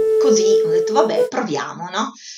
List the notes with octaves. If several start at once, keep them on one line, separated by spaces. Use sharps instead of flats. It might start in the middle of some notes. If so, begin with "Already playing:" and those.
Already playing: A4
B4